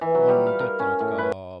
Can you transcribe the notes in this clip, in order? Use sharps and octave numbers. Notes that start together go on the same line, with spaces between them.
E3
F#3
G3
F5
A#4
C#4
A2
B4